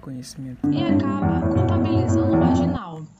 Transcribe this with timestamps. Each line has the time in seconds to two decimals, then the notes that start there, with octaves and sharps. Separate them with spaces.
0.63 D3
0.76 A2
0.89 G2
1.22 E2
1.42 A2
1.55 B2
1.69 A2
1.82 A2
1.95 B2
2.08 A2
2.22 A2
2.33 E2
2.41 F2